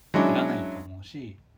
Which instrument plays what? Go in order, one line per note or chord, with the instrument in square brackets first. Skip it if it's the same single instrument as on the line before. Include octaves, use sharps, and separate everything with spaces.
[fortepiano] F#3 G#3 C#4 D4 E4